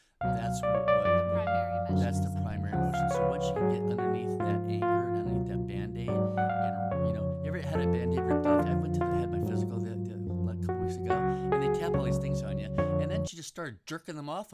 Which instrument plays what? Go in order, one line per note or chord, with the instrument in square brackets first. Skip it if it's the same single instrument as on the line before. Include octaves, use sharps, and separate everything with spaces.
[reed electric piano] C#2 B2 F#3 F5
D5
C#5
D5
F#2 F3 D5
F5
F#2 D3 F#3
D2 C#3 F3 F#5
F5
C#5
B4
G#2 F#3 G#4
F#4
G#2 F3 F4
F4
C#2 B2 F#3
G#2 F#3 D5
F#5
F5
F2 C#3 F3 C#5
F2 F3 A4
F#4
D4
D4
F2 D3 F3 F4
F4
G#2 F#3
F#2 F3
F#4
C#2 C#3 F#3 F#4
G#4
C#2 C#3 F#3 C#5
F2 D3 F3 C#5